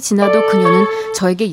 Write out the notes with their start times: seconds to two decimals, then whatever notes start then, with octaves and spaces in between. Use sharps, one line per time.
0.22 A4 D5
0.65 C#5